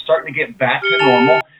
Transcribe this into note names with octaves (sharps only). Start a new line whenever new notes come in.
G4 F6 C#7 G7
G#5 A5 A6 F7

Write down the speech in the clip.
starting to get back to normal.